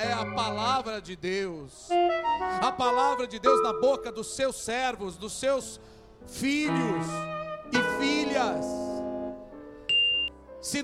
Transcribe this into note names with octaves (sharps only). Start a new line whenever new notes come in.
G#2 G#3 C#5 F#5 C6 D6
F4
E5
A#5
F#4
B4
F4 A4 D#6 E6
E3 D#4
D#5
F2 G#3 B4
F7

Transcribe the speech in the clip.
é a palavra de Deus. A palavra de Deus na boca dos seus servos, dos seus filhos e filhas. Se